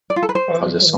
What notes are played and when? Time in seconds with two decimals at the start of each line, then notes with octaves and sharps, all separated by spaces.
0.10 D5
0.16 F4
0.23 A4
0.29 B4
0.35 C5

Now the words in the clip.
fazer só